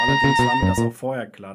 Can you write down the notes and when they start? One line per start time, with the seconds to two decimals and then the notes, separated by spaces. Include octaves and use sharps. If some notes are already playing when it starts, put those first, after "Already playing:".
Already playing: A#5
0.08 C#3
0.24 C#3
0.39 B2
0.62 F#2
0.78 A#2